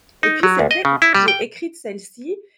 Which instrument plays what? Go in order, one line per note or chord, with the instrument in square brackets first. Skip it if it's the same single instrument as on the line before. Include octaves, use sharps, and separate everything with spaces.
[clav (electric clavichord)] D#4
F#3
D2
D#5
C#3
E4
G3
G5